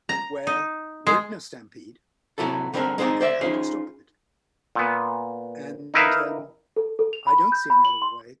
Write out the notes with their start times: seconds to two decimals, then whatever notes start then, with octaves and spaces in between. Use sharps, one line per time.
0.09 A#5
0.47 D#4
1.07 G#3
2.38 C3 F#3 E4 F#4 A4
2.74 D3 G3 C4 D4 G#4 A#4
2.98 G#3 B3 C4 D#4 G#4 D5
3.21 C5 D5 E5
3.41 C#4 D#4 F4 G#4 C5
4.75 A#2 B3
5.94 D#4 E4 A#4 B4 E5 F5
6.76 A4
6.99 A4
7.13 F7
7.27 B5
7.52 G6
7.70 B5
7.85 F#7
8.02 C6